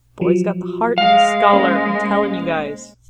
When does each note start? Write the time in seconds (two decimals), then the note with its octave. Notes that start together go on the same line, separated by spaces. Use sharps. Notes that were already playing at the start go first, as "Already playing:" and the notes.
0.21 F3 F#3
0.98 G#3 F5
1.52 A#3 C#4 C5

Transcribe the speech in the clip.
Boy's got the heart of a scholar, I'm telling you guys.